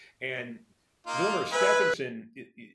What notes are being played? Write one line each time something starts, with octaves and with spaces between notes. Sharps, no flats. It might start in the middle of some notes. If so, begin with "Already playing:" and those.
A#3 D#4 F4
B4 E5 G#5 B5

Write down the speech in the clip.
And Vilhjalmur Stefansson